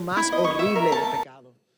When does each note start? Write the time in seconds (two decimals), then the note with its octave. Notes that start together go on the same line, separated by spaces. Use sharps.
0.17 E4
0.32 D#5
0.44 C#6
0.59 E5
0.76 A#4
0.92 A5